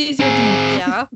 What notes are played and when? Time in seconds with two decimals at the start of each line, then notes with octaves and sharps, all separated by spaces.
0.20 C4 G#4